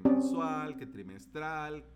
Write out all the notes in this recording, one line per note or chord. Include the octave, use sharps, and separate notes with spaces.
C4 C#4 G4 D5